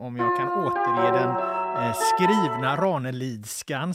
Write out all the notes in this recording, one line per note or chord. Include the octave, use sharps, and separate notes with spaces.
F4
G4
F#3
E5
E5
A4
B5